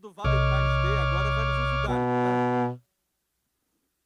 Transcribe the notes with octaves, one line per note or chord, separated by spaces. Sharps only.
B1 C3 C#5 D#5 D6 F6
B2